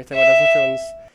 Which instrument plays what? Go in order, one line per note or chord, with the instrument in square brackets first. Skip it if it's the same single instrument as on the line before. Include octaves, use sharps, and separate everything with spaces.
[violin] E5